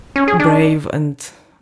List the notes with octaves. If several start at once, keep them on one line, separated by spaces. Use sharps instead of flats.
C#4
G#4
D4